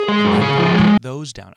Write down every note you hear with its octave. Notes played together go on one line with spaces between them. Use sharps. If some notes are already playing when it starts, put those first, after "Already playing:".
Already playing: G#4
G#3
F#2
C#3 G#4
F3
G#3